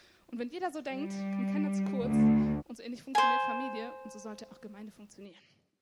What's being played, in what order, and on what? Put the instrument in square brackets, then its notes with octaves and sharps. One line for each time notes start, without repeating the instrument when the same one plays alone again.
[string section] G3
D2
[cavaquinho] C5 G#5